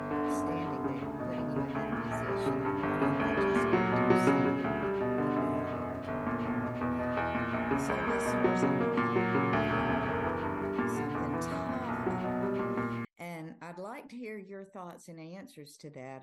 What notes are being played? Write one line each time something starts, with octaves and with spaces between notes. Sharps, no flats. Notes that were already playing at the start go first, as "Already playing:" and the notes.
Already playing: G1
D3
F#2
D3
G2
C#3
D2
B2
C#2
C#3
D2
A#2
A#1
G3
C#3
G2
G1
C#3
D2
G3
A#2
F#3
B2
F#3
C#3
C#3
D2
G3
B2
D3
F#2
B2
E2
F#2
G1
A#2
B1
B2
E2
B2
E2
A#2
A#1
C#3
C#2
A#3
B2
F#3
C#3
A#3
A#2
F#3
C#3
D2
E1
F#2
F#1
E3
G2
G3
A#2
D3
E2
E3
F#2
A#2
B1
F#3
B2
G3
A#2
A#2